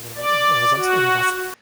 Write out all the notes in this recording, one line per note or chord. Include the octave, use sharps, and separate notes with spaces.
D5
F#4